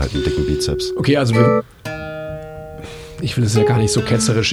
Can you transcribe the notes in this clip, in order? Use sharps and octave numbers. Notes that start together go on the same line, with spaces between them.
F#4
A3 A4 B4 D5 D6 E6
D#3
G#4
A3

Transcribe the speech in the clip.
halt einen dicken Bizeps. Okay, also wir, ich will es ja gar nicht so ketzerisch